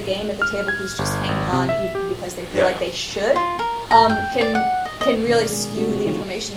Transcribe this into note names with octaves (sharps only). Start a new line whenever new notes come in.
F6
G#6
G1
G#1
C3
E5
G4
F4
A#4
A#5
G5
D5
F#5
D#5
D#5
B2 D#3 C#4 A#4 C5 D5
G#3 G#4
G#3 C4 D4 F#4 G4 A4
C3 G3 C4 F4 A4
D3 E3 D#4 F4 F#4 C#5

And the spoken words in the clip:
game at the table who's just hanging on because they feel Yeah. like they should um, can can really skew the information